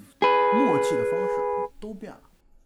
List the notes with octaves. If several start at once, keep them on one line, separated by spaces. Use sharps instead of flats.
G#4 B4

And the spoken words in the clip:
默契的方式都变了。